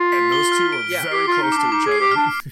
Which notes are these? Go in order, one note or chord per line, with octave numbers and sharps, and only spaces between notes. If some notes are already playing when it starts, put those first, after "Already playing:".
Already playing: F4
B6
G7
F6
D7
B6
G4 C7
F4 F6
D#4
D6
D4
D#4 D6
G#4
C7
G4
D4 F6